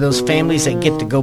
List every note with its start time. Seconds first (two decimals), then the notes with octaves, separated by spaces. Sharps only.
0.10 B2
0.29 C#3
0.49 D#3
0.68 F3
0.87 D#3